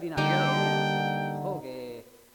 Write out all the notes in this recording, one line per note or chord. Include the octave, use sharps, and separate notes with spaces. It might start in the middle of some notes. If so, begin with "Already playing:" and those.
D3 G3 A#3 D#4 G4 G5